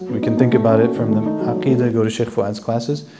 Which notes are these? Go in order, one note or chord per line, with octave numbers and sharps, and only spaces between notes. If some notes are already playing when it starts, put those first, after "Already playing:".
Already playing: F#3
B3
D#4
B2
A3
C#4
F#4
D#3
A3
D#4
F#3
F#3
A3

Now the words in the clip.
We can think about it from the Aqidah, go to Sheikh Fuad's classes.